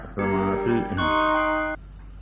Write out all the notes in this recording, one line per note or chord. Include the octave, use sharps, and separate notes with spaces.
A#3 D4 G4
G3
D#4 C6 C#6 F#6
G5 F#6 C7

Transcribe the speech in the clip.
สมาธิ